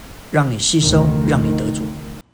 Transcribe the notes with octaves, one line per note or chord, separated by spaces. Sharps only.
F1 D2 D#3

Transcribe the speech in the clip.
让你吸收，让你得着。